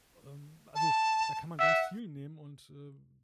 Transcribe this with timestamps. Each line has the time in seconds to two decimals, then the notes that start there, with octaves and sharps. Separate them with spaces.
0.75 A5
1.60 E5 F#5